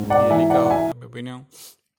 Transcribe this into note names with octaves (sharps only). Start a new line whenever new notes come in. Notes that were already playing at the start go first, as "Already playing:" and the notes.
Already playing: G#2
D5 F#5
E3 E5 G#5
D5 F#5
F#5
E5 G#5